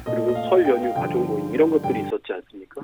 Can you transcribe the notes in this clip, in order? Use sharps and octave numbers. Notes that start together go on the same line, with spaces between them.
A#2 A3 D#5
D#5
F5
F5
G5
F5
G2 D3 F3 G5
G2 D3 G3 G5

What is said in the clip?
그리고 설 연휴 가족 모임 이런 것들이 있었지 않습니까?